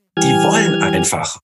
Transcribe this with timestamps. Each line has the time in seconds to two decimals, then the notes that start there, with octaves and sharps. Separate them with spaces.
0.17 E3 G3 G4 G#5 F6 G#6